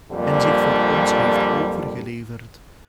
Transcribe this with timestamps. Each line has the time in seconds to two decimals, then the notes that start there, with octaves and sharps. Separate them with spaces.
0.11 F2 A#2 D3 G3